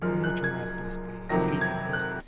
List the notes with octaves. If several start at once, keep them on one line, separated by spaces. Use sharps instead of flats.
F#1 F#2 F3 F6
F#6
G#6
F2 C3 D#3 F#3 A#6
G#6
F#6